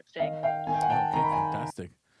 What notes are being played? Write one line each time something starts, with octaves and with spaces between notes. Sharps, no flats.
D#3 D#5 F5
F5 G5
D#3 G#5
G5
F#5 G#5
G5 A5
D#3 A#5
B5
G#5 A#5